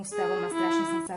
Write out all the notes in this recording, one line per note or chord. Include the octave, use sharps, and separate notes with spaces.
G#4
E4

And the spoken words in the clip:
ústavom a strašne som sa